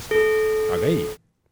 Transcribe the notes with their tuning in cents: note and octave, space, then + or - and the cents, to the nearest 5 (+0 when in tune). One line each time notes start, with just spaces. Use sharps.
A4 -25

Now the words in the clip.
osta. aga ei,